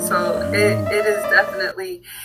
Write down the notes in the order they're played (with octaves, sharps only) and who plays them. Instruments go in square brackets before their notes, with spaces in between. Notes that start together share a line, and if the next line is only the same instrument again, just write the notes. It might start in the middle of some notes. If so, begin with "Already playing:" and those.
Already playing: [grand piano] G#2 F3 A3 D4 F4 D#5
D5
D#5
D5
D#5
E5
E5
D#5
D5
D5
D5